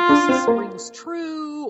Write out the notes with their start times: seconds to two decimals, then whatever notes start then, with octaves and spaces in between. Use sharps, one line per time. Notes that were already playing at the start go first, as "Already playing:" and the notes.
Already playing: F4
0.09 D4
0.29 C4
0.48 A#3